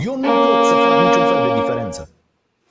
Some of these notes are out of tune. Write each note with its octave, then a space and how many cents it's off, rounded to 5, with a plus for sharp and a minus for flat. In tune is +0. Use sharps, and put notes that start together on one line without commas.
A#3 +0 C#4 +0